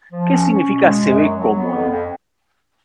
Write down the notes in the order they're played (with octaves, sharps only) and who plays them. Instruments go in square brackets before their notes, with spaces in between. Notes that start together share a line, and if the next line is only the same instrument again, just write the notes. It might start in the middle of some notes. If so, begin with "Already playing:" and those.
[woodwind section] F3
C#4
C#4
B2
G#3
F#2
F#3
F#3
B3
F2
F2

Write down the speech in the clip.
¿Qué significa se ve cómodo?